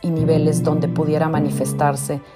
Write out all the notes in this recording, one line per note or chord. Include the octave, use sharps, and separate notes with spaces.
B2 E3 F3 D4
C#3 G#3 A#3 C#4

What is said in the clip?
y niveles donde pudiera manifestarse